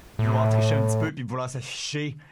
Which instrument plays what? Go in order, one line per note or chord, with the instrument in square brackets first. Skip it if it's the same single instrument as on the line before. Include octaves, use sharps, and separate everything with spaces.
[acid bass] A2